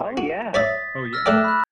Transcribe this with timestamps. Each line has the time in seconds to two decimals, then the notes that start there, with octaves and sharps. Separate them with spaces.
0.17 F#4
0.54 C#5 D5 E5 D#6 A6 B6
1.13 E6 F6 A#6
1.26 A3 D5 G5 D6 F#6 E7
1.44 B5 F#6